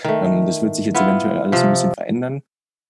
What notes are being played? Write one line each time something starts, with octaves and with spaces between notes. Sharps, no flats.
D#3 A3
B3 E4 F4
C3 F3